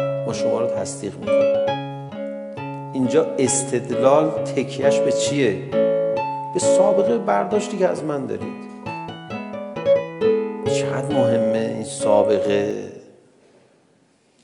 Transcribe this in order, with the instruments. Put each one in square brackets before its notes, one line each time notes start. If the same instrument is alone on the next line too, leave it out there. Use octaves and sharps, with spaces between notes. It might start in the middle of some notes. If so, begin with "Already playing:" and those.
Already playing: [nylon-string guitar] C#3 E5
G#3 C#4
C#3
G#3 C#4 D5
E5
F#5
C#3 G#5
G#3 C#4
C#3 A5
G#3 C#4
C#3 G#5
E3 A3 C#4
C#3
E3 A3 C#4
C#3
E3 A3 C#4
C#3 A5
E3 A3 C#4
E3
G#3 B3
E3
G#3 B3
E3 A5
F#5
G#3 B3 E5
D5
E3 B4
C#5
B4
G#3 B3 A4
C#3 G#4
G#3 C#4 F#5
C#3
G#3 C#4
C#3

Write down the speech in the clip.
ما شما رو تصدیق میکنیم. اینجا استدلال تکیهش به چیه؟ به سابقه برداشتی که از من دارید. چقدر مهمه این سابقه؟